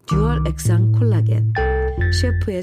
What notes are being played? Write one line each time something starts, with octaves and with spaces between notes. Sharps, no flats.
C2 D#3 D6
A2
C2 A4 G5 A6
G1 F2 A6